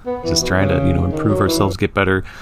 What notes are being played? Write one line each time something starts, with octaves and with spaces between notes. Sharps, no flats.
B3
E3
B2
C#3
D#3
F#3
E3